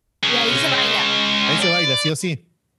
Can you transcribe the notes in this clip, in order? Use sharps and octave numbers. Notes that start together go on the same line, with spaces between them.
G#3 C#4
D5